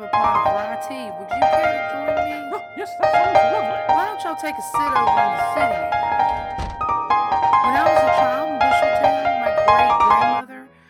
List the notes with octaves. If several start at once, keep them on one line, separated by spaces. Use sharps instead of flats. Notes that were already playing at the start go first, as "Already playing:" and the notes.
Already playing: D#5 F5
G#5 C6
A#5 D6
C6 D#6
D#5 G5
F5
D#5 G5
D#5 G5
F5
D#5
F5
D#5 G5
F5 G#5
F5
D#5 G5
G5 A#5
A#5 D6
D6
G#5 C6
G5 A#5
F5 G#5
F5
D#5
F5
D#5
F5
F5 G#5
A#5
G#5
G5 A#5
D#6
A#5 D6
G#5 C6
G5 A#5
G5 A#5
G#5 C6
G#5 C6
F5 G#5
D#5 G5
D#5 G5
F5
D#5 G5
F5 G#5
F5
D#5
F5
D#5 G5
F5
D#5
D#5
G#5 C6
F5 G#5
A#5 D6
A#5 D6
G#5 C6
F5 G#5